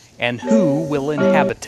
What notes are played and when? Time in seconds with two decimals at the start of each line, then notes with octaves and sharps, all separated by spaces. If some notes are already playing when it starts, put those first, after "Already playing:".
0.42 B3 G4 A#4 C#5
1.18 G3 B3 E4 G4 C#5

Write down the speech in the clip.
and who will inhabit